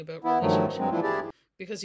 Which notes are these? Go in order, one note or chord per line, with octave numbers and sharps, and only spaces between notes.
B3 E4
G2 D#3 F3 F#3 A3
G2 F#3 G#3 C4
E3 F3 A#3 D4 E4 F4
D4 E4 G4 G#4 D5